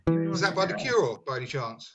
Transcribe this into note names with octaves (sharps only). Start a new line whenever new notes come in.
E3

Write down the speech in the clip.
You Is that by The Cure, by any chance?